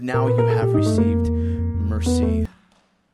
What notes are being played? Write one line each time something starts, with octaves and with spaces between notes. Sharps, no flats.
A#2 A#4
B4
A#4
A4
A#2 G4
G#2 D#4
A3
F#2 A#3
F2
E2
F2
F2
F2
E2
B3
A3